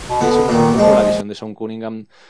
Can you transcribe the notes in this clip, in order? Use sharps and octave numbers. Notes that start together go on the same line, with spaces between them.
B2
D3 B3
A#2 D#3
F3 G#3